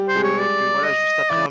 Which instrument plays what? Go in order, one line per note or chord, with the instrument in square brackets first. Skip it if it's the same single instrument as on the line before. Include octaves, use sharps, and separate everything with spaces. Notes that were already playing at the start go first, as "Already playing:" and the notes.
Already playing: [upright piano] G3 G4
[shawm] C5
[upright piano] G#3 G#4
[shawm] C#5
D5
D#5
[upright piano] E3 E4 [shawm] D5